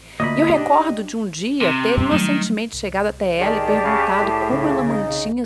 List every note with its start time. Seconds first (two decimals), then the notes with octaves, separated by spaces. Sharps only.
0.20 D2 A#2 D#5 B5
0.53 D4 G4
1.61 C3
1.97 G2
2.12 D#3 F#3 G3 A3
3.39 D#3 G4 G#4 D5 A5
3.83 C#3
4.19 A2
4.51 C#3
4.87 D#4